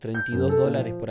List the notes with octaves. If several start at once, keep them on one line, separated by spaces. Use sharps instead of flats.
G6
F#2
A4
A#2
F3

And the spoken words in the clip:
32 dólares por